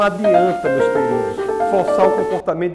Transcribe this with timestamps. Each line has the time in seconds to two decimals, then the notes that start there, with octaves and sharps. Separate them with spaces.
0.24 D#5
0.34 F5
0.65 C5
0.80 A#4
0.95 A4
1.11 G4
1.38 G4
1.48 A4
1.60 F5
1.88 D5
2.03 A4
2.18 A4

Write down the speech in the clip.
adianta, meus queridos, forçar o comportamento